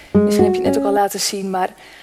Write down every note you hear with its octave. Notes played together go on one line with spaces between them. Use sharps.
G#3
F#4
C#4